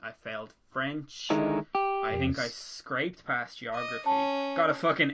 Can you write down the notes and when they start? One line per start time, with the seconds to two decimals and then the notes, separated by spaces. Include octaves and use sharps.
1.30 D3 D#3 G#3 D#4 E4
1.75 G4
3.74 D#5 D6
4.06 C#4 A5